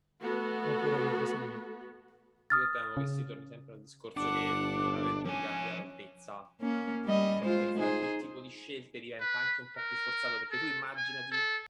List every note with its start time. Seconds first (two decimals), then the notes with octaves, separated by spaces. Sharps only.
0.22 A3 B3 F#4 A4
2.50 D#6 F6 A6
2.97 C#3
4.17 G1 D4 F#5 D6
5.25 F3 C#4 G#5
6.61 A#3 C#4
7.05 G3 D#5
7.42 G#3 F4 C5
7.77 D#4 G#4 C5
9.20 B4
9.77 A#4
10.51 A4
10.96 G#5
11.31 A4